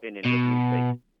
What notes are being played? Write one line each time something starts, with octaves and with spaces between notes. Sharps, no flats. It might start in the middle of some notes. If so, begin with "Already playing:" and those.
B2